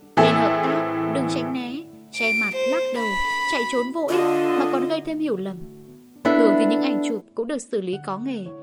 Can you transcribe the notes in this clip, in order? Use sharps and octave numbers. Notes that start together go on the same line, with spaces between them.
A2 E3 C4 E4 G#4 A4
D7
C5
B5
D3 F4 D#5
B3 D4 E4 A4 E5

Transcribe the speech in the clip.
Nên hợp tác, đừng tránh né. Che mặt, lắc đầu, chạy trốn vô ích Mà còn gây thêm hiểu lầm. Thường thì những ảnh chụp cũng được xử lý có nghề